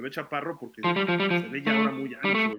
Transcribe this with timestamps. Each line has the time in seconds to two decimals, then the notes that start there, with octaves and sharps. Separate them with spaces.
0.84 F3
0.96 G3
1.08 F3
1.20 G3
1.31 F3
1.67 A3
2.25 G3
2.35 A3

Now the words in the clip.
ve chaparro porque se ve ya ahora muy ancho